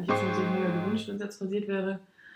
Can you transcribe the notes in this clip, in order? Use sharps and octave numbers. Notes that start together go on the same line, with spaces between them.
G#2 G#3 C5 G5 C#6 C7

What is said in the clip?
Ich hätte es mir natürlich mega gewünscht, wenn es jetzt passiert wäre.